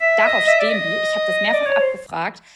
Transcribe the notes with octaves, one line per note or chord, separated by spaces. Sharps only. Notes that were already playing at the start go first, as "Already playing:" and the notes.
Already playing: E5
D#5
E5
D5
D#5
D5
C#5
C5